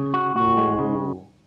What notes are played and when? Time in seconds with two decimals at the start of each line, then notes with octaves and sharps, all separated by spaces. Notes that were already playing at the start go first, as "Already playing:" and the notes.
Already playing: C#3
0.14 F#4
0.36 F#4
0.57 G#3
0.79 C#3